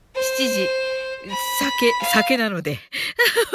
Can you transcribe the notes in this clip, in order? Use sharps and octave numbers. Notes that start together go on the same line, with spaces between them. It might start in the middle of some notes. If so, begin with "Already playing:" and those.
C5
B5
F5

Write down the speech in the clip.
7時、酒、酒なので。